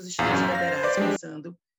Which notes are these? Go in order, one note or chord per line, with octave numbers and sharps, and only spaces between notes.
A#1 E2 F5 G6
F#2 C#4
F5 A#6
C5
B4 C5 D5 D6
G3 G#3 D4